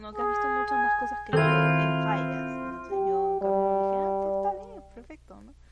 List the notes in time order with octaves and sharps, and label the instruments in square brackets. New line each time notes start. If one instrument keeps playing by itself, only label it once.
[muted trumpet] G#4
G#5
[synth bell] D#3 G#6 [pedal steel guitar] C4 F4 [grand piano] E4 A4
[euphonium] G4
G3